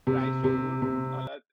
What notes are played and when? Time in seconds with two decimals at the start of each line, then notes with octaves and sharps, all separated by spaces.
0.07 C3
0.44 C3
0.82 C3